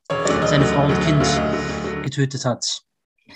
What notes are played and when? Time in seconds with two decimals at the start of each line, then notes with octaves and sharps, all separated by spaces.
0.10 E1 C#5
0.25 D2 D3 F#3 D5
0.42 E1 D#5
0.57 D2 D3 F#3
0.74 E1
0.89 D2 D3 F#3
1.05 E1 E5
1.20 D2 D3 F#3 F5
1.36 D2 D#5
1.53 D3 F#3
1.69 D2
1.84 D3 F#3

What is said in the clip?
seine Frau und Kind getötet hat.